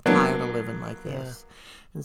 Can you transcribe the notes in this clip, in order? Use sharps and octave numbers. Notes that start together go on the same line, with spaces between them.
F#3 A#3 B3 D4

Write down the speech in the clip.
tired of living like this. And